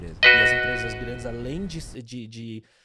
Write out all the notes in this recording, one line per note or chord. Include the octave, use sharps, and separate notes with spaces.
F#4 B4 D#5